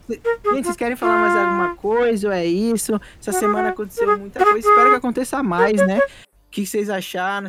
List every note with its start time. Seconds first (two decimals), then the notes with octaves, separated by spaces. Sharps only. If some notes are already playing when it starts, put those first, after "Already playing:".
0.25 A#4
0.45 G#4
0.64 F4
1.02 F4
3.30 F#4
3.42 G#4
3.55 F#4
3.97 A#4
4.06 G#4
4.39 F#4
4.45 G#4
4.64 G#4
5.58 A#4
5.78 C#5
5.97 C#5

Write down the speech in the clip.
gente, vocês querem falar mais alguma coisa? Ou é isso? Essa semana aconteceu muita coisa. Espero que aconteça mais, né? O que vocês acharam?